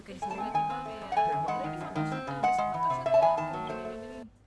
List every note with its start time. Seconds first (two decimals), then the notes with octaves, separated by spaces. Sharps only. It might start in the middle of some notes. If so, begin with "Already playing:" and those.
0.22 A3 G#5
0.31 A5
0.38 C4 G#5
0.54 D#3 G#5
0.70 C4
0.86 A3
1.02 F#2
1.12 F#5
1.17 A3 G#5
1.32 F#2
1.48 G#3 F#5
1.64 D#3
1.81 F#2
1.96 D#3
2.12 C4
2.27 C#3
2.43 G#3 F#5
2.58 G#3
2.74 E3
2.90 C3
3.06 C3 E5
3.14 A5
3.22 E2 G#5
3.37 D#3 A5
3.53 F#3
3.69 A3 C5
3.85 A3